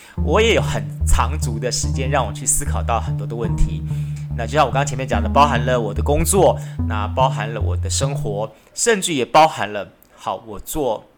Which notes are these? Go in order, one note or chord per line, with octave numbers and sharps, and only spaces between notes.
D#2 F3
D3
D#2
D3
D#2 D3
D#3
D3
D3
D#2
D3
F3
D2 D#3
D3
D2
D3
D#2 A#3
G#3
A#3
D3
D#2
D3
F2 B3
D3
F2
D3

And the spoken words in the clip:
我也有很长足的时间让我去思考到很多的问题。那就像我刚前面讲的，包含了我的工作，那包含了我的生活，甚至也包含了好我做